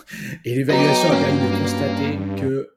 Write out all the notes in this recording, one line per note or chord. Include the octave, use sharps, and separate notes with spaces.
F#3 B3 D#5 G5 A#5 D6
G2 A#3 C#4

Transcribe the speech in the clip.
Et l'évaluation a permis de constater que